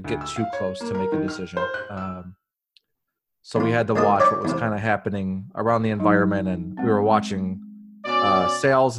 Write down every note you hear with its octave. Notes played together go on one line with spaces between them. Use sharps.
D2
E6
F5
C#5
A#3
A#4
D#3
F6
C5
F#6
E6
E2 F4
C#2 G#3 A#3 A5 D#6
C#5 D5 E5 G5 A#5 C#6
E2 C3
F#3 D#4 E4
G#3 C4
B2 C#4 D5